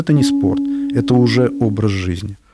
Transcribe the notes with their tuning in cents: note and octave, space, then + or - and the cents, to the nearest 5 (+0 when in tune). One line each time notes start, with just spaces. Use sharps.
C#4 +20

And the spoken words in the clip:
Это не спорт, это уже образ жизни.